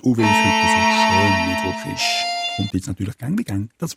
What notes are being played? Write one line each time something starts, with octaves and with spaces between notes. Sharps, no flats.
A3 A#5
F5